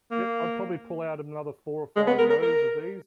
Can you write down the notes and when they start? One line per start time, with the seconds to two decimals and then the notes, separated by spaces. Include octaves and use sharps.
0.11 A#3
1.96 G#3
2.07 B3
2.18 A#4
2.30 A#4
2.42 A#4